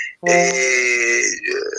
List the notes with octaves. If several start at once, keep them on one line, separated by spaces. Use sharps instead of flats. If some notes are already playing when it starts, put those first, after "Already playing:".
F3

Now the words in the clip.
Et